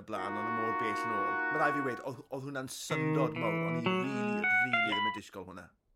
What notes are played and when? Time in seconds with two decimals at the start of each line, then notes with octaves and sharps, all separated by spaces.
0.16 A#3 D#4 F4 F#4
2.91 D#3
3.36 E3
3.86 F#3
4.04 G#3
4.44 F#5
4.73 F5
4.92 B5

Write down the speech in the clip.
y blaen, ond y môr bell nôl. Mae rai fi wedi, oedd hwnna'n syndod mawr, ond i rili, really, rili really yeah. ddim yn disgol hwnna.